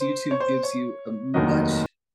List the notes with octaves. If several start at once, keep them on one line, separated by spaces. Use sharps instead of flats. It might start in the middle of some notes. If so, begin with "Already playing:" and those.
Already playing: C5
C#5
C5
C#5
F1 D#2 D#3 F#3 D#5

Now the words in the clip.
YouTube gives you a much